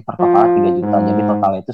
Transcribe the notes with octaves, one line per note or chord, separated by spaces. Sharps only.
F3
G#2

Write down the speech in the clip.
per kepala 3 juta. Jadi total itu